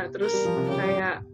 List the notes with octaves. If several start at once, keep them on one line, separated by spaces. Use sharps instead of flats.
A#4
G3
F3
C3
C#3 G4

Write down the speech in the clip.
Terus kayak